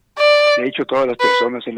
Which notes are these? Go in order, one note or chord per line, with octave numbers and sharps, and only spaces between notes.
D5
B4